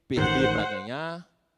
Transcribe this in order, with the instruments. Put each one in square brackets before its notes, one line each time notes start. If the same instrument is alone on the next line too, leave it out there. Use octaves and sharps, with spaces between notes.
[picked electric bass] A1 D#3 [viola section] C5 F#5